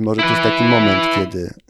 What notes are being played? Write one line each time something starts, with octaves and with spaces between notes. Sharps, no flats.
E4 B4